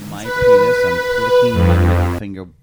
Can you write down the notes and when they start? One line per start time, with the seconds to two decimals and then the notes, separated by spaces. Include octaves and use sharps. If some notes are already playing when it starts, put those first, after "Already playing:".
0.23 B4
0.78 B4
1.53 F2